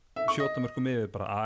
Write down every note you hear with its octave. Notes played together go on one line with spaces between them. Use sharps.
E5
C#6
D#5